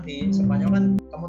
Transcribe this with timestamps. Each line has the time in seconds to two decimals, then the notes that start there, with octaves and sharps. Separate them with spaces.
0.21 G3
0.44 B2
0.66 G3